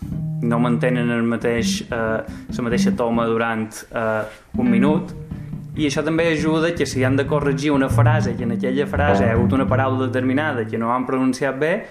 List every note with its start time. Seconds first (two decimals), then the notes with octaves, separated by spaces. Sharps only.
0.02 D3
0.12 D#3
1.41 F3
1.57 G3
1.74 A3
1.90 C4
2.06 D4
2.28 C4
2.49 A3
2.71 G3
2.93 A#3
3.14 C4
4.54 A3
4.66 G3
4.87 F3
5.09 D#3
5.31 D3
5.53 D3
5.74 C3
5.95 A#3
6.17 A3
6.39 F3
6.60 D#3
6.76 C3
6.93 A#2
7.09 C3
7.25 D#3
7.41 D#3
7.74 D3
7.90 A#2
8.06 G2
8.23 F2
8.39 G2
8.95 F2
9.08 G2
9.19 A2
9.36 G2
9.52 G2
9.68 A2